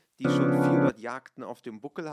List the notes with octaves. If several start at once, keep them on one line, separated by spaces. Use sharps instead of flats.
C#3 F3 B3 C#4 D4